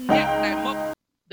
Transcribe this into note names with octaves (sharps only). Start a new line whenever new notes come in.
C#2 D#4 G5 D7